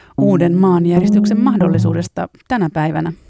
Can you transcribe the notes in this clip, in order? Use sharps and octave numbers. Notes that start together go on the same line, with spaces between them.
C#3
E3
F#3
F#3
G#3
F#3
A2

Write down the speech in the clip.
uuden maanjäristyksen mahdollisuudesta tänä päivänä?